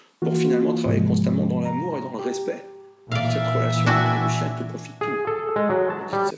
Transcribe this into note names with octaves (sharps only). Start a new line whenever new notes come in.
E3 A#3 F4 F#4
G#2 C3 F3 G#3
A#5
G4
A#2 E3 D5 E5 F5
D4 E4 F#4 D5 G5 G#5
G#4
A4
G#3
F#3
A5
G3